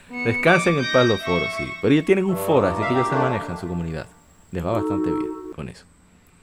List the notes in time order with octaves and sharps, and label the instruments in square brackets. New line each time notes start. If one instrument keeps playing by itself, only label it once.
[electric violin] B3 C#7
D#5 D6
G6 A#6
E5 C#6
[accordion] G2 [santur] A4 E5 C#6
[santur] D#4 F4 D5
A#3 C#5 D6
[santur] D4 F4 A#4 [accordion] E5 F5
[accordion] G4 [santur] A#4
[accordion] A3 A#3 D4
[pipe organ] D#4 F#4 A4